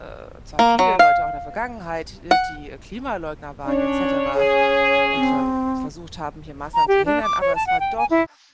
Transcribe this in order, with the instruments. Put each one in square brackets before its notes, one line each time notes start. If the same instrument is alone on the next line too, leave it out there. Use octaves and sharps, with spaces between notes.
[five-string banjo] A#3
F#3
F5
F#5
[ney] C#4 [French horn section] D4 C#5
[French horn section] C#4 G#4 [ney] C#5
[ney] C4
[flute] A#5
G4
D4
D6
C#5
A5
F#5
G5
G#5
E4